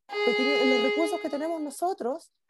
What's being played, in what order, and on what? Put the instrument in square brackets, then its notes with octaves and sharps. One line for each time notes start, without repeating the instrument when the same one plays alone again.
[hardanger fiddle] G#4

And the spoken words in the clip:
pequeños, en los recursos que tenemos nosotros,